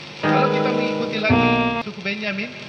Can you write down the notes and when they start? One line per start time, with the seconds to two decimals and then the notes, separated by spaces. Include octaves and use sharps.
0.23 D#2 D#3 G3 G#3 G#4 B4 D#5
1.30 B1 A#3